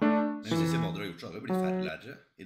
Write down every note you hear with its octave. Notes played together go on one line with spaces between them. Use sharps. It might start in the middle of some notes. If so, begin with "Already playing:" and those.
A3 D4
E3
F#3